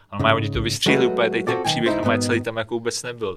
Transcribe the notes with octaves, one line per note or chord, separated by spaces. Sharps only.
G#2 C#3
F#3 G#3 A3 F#4 B4
C4 F4 F#4 A4 D5
B1 F2 D#3 G5 G#5
C#2 D#4 E4 C5
G#2 B2 D#3 B3